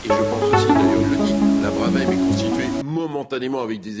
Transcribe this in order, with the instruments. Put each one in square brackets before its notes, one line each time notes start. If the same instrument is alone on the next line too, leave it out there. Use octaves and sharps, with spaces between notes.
[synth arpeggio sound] G#2 A4 C#5
B3
G#4
G#2 F#4 A4
D4
G#2 C#4 E4
G#1
G#3
G#3
F#2
F#3
F#3
G#2
B3